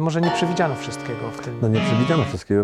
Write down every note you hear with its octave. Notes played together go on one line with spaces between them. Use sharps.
C#3 A#3 D4 F#4 A5
C#3 F3 G3 B3